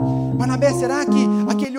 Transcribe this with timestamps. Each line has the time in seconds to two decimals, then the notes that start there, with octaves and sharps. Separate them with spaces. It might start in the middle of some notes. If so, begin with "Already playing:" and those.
Already playing: C2
0.32 C2
0.70 F4
1.07 G#3
1.46 G#3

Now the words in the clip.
Barnabé, será que aquele